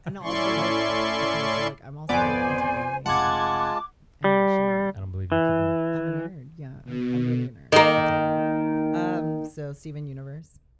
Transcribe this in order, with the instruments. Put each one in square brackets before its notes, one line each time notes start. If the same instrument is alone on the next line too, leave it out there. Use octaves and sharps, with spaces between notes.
[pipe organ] A2 C#4 E4 D5 C6 C#6
[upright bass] G#1 B2 [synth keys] F2 B3 D5 [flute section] C5 G#5
[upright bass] F1 C4 [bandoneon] G#3 F4 A5 [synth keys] F#5 G#6 [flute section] D6
[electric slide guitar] G3
E3
[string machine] B2
[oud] D#3 A#3